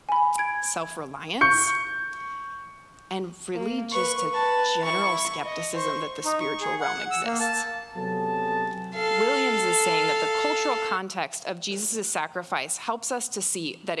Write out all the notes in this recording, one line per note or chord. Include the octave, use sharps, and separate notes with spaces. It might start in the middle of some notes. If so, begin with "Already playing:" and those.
G#5 B5
G#6 D7
C#6 G6 C#7
A#3
B4 C#6
B4 A5
E4 C#6
D#5
C5 C#6
D#4
C#6
G#4
F#5
E6
A#3
A5
C3 F#3 B3 G#4 A4 A5
A4 F5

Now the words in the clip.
self reliance, and really just a general skepticism that the spiritual realm exists. Williams is saying that the cultural context of Jesus' sacrifice helps us to see that